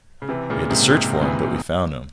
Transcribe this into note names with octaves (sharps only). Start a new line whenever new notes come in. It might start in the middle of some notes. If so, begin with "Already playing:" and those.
C#3
C3 E3
A#2 C#3
G#2 C3
G#2 C3
C3 E3